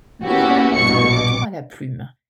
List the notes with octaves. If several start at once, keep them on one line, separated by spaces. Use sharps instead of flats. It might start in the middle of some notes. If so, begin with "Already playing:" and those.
A#3 B3 C#4 E4 F#4 G4
A#1 G2 B2 C#6 C#7
D6